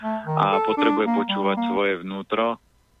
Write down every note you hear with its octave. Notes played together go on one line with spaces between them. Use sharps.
A3
D#3
A4
D4
A#3
G3
A#3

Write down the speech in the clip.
a potrebuje počúvať svoje vnútro.